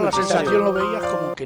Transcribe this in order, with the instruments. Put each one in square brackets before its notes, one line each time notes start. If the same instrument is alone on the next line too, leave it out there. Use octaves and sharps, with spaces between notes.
[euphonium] G3 [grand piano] A#5 D6
[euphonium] F3 [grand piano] D#6 G6
[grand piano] F6
C6 D#6
D5 F5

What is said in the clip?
la empresario. sensación, lo veías como que